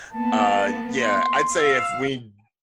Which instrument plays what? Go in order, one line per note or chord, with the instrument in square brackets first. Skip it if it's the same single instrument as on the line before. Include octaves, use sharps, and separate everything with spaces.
[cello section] A#3 B3 [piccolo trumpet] A5
[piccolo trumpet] C6
[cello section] F5 [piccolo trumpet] E6